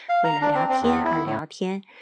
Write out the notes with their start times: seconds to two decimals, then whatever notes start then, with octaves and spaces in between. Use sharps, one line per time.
0.09 F5
0.24 A#5
0.42 D4
0.55 C4
0.69 C4
0.81 E2
1.05 E4
1.25 A2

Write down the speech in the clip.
为了聊天而聊天，